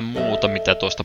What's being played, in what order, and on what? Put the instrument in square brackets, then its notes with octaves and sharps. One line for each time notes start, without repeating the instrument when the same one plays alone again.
[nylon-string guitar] A4 D#5 E5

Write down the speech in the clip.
muuta, mitä tuosta